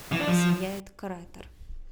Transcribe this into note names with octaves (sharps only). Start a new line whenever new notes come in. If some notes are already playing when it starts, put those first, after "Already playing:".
E3
D4
F3